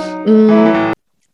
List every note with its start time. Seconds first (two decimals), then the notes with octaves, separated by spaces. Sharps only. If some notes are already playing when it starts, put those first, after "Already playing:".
Already playing: F#3 D#4
0.49 E3 E4
0.57 F#3
0.66 E3
0.74 A2